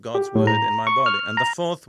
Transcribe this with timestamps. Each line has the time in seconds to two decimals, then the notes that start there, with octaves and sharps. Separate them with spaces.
0.15 G4
0.35 A2
0.47 A#5
0.87 C#6
1.06 F6
1.37 A#5